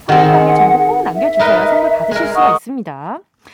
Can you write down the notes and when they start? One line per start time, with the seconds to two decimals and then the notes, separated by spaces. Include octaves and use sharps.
0.09 D#3 C4 G#4 F#5
1.15 E5
1.39 D#4 A#4 B4
2.11 G#3 A#4
2.35 F#5 C#6 D#6